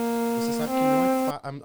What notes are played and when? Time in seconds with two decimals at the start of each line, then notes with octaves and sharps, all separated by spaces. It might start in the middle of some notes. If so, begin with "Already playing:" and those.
Already playing: A#3
0.70 C4